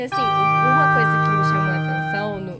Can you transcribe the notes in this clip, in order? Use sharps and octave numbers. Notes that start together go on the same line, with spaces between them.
D#3 G4 G5